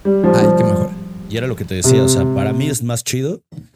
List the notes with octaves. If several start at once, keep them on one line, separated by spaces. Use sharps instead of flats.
G3
F3
F3
C3